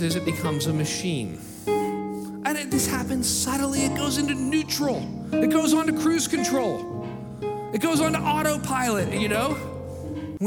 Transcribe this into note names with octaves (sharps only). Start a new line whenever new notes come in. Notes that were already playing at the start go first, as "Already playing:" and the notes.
Already playing: G1 F2 D#3 G3
C#5
C5
A#4
A#1 G#2 F3 A#3 C#4
G2 D#3 G3 G#4
F1 D#2 D#3 G3 C4 G4
F2 C#3 G#3 C4 D#4 F4
D#2 C#3 G3 A#3 D#4
D#4
A#1 G#2 F3 A#3 C#4
F4
C2 A#2 G#3
G#4
D#2 C#3 G3 C4
F1 F2 C#3 G#3 A#4
C5
C#5
C5
G1 G2 D#3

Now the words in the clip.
is it becomes a machine. And it, this happens subtly. It goes into neutral, it goes on to cruise control. It goes on to autopilot, you know? And